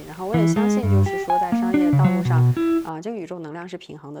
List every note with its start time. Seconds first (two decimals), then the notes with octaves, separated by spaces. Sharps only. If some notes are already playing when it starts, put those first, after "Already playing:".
0.34 E3
0.56 G#3
0.83 G2
1.06 G4
1.30 G#5
1.52 A#3
1.74 D4
1.93 C#3
2.04 F#3
2.25 B2
2.57 E4